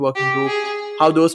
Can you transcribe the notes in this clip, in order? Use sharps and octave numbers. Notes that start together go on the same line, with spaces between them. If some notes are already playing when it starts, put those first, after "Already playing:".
G4
G#4